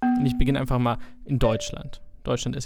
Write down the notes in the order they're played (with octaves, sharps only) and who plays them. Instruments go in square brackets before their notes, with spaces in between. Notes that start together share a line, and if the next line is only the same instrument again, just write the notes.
[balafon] B3
D5